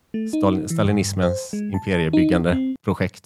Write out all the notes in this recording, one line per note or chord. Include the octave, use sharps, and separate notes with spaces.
A3
D#4
E3
G2
C5
G#3
A5
D#4
E2
C4